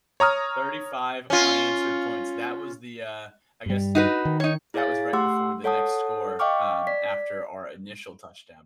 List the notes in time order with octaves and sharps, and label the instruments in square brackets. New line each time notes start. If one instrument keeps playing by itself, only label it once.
[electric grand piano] C#5 A#5 D#6 F6
[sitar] C#4 F4
[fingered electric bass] G2 G3
[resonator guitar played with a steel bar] D#4 F#4 B4
[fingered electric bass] D#3
[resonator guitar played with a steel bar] D#4 C#5
[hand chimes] E4 G#4 C#5 F5 G#5 A6
A3 G4 F#5 C6 E6
A4 C#5 F#5 A5 D#6
D#5 F5 G5 C#6 D6 F6
D5 B6